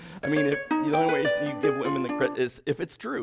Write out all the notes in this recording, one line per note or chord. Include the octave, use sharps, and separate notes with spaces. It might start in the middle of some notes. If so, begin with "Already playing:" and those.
C#5
C#5
C#5
D#4
G5
B4
D5
D4
G#4
F4
D4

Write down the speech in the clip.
I mean, if, the only way you give women the credit is if it's true.